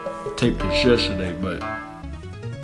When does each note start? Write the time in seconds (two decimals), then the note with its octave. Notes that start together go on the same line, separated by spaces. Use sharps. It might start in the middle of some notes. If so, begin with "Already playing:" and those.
Already playing: E3
0.60 D3
1.61 A2